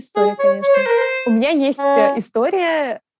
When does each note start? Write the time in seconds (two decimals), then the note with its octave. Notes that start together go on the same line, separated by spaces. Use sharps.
0.16 G#4
0.39 C#5
0.62 C#5
0.74 C5
0.86 A#4
0.98 C5
1.78 C#4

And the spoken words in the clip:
история, конечно. У меня есть э, история,